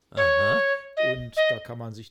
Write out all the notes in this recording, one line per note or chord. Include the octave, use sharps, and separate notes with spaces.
C#5
D#5
D#5